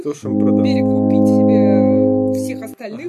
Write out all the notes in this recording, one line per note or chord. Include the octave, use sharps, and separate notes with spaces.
G#2 C4